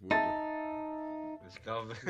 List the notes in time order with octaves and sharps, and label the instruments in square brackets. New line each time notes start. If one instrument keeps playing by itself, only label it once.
[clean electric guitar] D#4 [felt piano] E5 A5 A6